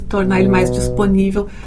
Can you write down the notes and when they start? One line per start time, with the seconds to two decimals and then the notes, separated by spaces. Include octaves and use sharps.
0.21 B2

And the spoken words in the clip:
tornar ele mais disponível